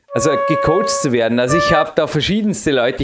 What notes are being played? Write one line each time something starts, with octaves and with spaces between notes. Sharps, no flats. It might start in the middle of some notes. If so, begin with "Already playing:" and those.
C#5
D5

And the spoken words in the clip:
also gecoacht zu werden. Also ich habe da verschiedenste Leute.